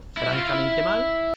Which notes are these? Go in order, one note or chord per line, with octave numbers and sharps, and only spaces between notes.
E4
F4
E4